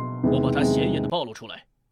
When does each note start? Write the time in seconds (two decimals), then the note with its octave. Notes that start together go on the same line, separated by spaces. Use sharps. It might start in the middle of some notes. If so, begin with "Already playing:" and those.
Already playing: B2 C6
0.23 E2 C3 D#3 G#3
0.61 E2 C3 D#3 G#3